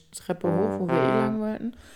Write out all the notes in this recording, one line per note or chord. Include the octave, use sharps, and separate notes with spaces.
G2
C3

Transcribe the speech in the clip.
Treppe hoch, wo wir eh lang wollten,